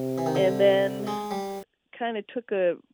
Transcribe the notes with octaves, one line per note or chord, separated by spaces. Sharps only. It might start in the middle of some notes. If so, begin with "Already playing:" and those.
Already playing: C3
E3
D#3
D3
G#3
G3